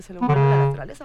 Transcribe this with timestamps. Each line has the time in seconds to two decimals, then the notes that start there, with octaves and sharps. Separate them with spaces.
0.22 B3
0.28 D3
0.35 C#3